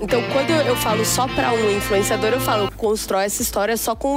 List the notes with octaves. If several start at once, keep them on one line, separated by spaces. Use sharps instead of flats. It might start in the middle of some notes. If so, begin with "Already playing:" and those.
Already playing: F3
A#2 G3
A#3
A#2 C4
D4
A#2 F3
A#2 C4
A#3
C4
A#2
C3
A#2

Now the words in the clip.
Então, quando eu falo só para um influenciador, eu falo, constrói essa história só com